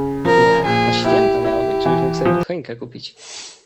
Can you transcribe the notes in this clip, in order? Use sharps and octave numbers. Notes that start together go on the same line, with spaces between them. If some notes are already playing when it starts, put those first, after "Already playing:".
Already playing: C#3
F3 A#4
A#2 G#4
E4 G4
E4 G4
E3
F3